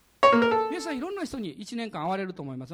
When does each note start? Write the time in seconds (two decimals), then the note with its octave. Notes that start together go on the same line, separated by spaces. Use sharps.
0.23 C#5
0.32 A#3
0.42 A#4
0.51 A4